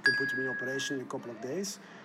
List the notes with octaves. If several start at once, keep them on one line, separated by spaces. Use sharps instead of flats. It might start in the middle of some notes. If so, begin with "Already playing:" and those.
G#6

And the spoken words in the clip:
can put them in operation in a couple of days,